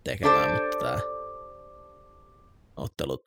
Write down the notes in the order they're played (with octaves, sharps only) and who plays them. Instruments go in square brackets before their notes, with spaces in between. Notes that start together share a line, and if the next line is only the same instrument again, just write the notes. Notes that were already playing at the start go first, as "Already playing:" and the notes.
[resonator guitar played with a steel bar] D4 G4 A4 C5 D5